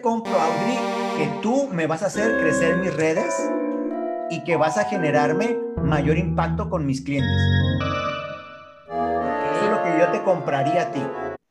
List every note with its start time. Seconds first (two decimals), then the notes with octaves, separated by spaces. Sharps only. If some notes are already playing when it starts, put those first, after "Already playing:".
0.25 G3 A#3
2.14 C2 C5 C#5 F#6 G#6 C7
3.17 C5 C#5 E5 B5 A6 D7
3.38 A#3 D4 D#4 F4 B4
3.91 E5 F5
4.51 F#5 A5 B5
4.93 C4 F#4 A#4 G6
5.12 A#3 A#4
5.77 D#2 E3
7.19 F#2 C#3 A#3 G#6 A#6
7.60 D#3 C4
7.80 D5 D#5 D6 E6 F#6
8.88 E2 E3 A#3 G#4 D5
9.19 D4 F4 A4 C#5 D#5
10.26 G4 F5
10.43 A#3 F4 E5
10.92 C4 G#4 A4 B4 C#5
11.11 E2 C#3 E4 F#4 E5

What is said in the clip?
compro, Audrey, que tú me vas a hacer crecer mis redes y que vas a generarme mayor impacto con mis clientes. Eso es lo que yo te compraría a ti.